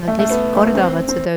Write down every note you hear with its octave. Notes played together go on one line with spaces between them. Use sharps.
A3
A3
B3
A3
B3
C4
C4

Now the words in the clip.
nad lihtsalt kardavad seda